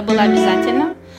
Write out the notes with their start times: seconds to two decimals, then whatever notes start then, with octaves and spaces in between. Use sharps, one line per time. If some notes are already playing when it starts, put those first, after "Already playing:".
0.09 A3
0.23 F#4
0.37 E4